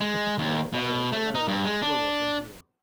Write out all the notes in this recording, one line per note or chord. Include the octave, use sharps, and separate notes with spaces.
G#3
D#2
B2
A3
D#4
G2
G#3
D4